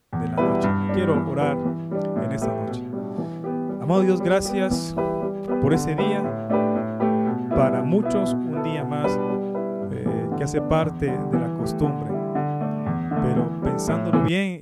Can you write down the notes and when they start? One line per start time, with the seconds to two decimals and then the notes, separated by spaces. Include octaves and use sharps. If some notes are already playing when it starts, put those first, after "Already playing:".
0.13 E2
0.37 B2 G3 E4 B4
0.63 G2
0.89 G3 D4
1.14 E3
1.40 B3 G4 B4
1.65 E3
1.91 G3 D4
2.16 A2
2.42 A3 G4 B4
2.67 B2
2.93 G3 D4
3.18 E3
3.44 B3 G4
3.69 G3
3.94 B3 G4 B4
4.20 G3
4.45 B3 G4
4.71 E3
4.96 G3 E4 G4 B4
5.22 G3
5.48 B3 G4 B4
5.73 D3
5.98 A3 G4 B4
6.24 A2
6.50 A3 D4 G4 B4
6.75 A2
7.00 A3 G4 B4
7.26 B2
7.51 G3 B3 E4
7.77 B2
8.03 B3 E4
8.27 B2
8.53 B3 E4 A4
8.78 B2
9.04 G3 D4 B4
9.29 G3
9.55 E4 B4
9.80 G2
10.06 E3 A3 G4 B4
10.31 D3
10.57 B3 D4
10.82 E2
11.07 D3 G3
11.33 E3
11.59 A3 G4
11.83 D3
12.09 G3 E4
12.35 D3
12.61 A3 D4
12.86 E2
13.11 D3
13.16 A3
13.37 E3
13.62 G3 D4 A4
13.88 A2
14.13 E3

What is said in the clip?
de la noche. Y quiero orar en esta noche. Amado Dios, gracias por ese día. Para muchos, un día más eh, que hace parte de la costumbre. Pero pensándolo bien,